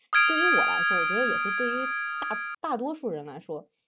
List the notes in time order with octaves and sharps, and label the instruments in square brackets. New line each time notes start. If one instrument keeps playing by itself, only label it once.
[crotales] D#6 F6 G#6 D7